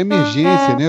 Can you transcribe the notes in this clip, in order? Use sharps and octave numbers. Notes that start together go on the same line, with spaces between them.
D4
C#4